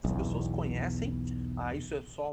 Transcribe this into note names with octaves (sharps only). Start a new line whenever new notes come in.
B1 E2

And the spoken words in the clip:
das pessoas conhecem, ah, isso é só